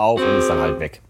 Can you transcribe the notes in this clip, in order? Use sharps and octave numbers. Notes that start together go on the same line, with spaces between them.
C4 F#4 G#4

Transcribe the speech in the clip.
auf und ist dann halt weg.